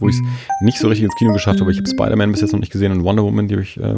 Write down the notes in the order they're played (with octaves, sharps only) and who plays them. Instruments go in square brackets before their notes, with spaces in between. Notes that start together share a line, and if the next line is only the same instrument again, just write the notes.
[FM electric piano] B2
G5
D#4
A#5
D#5
G3
C4
D#4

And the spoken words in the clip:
wo ich es nicht so richtig ins Kino geschafft habe. Ich habe Spider-Man bis jetzt noch nicht gesehen und Wonder Woman, die habe ich äh,